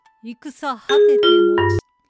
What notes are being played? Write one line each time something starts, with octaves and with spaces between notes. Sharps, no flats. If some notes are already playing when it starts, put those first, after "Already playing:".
G#4
F4
G2